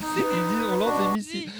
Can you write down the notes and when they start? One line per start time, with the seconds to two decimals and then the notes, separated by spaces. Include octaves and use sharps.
0.02 D#4
0.22 B4
0.85 B2 D4 F#4